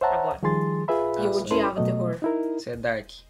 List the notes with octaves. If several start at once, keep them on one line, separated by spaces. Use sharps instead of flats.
C5 C#5 E5 F#5 A5 A#5
D#3 F3 G3 G#4 C6 A6
F4 G#4 B4 E5 B5
C#4 E4 A4 B4 C6
B2 F#3 A3 D#5
D#4 E4 A#4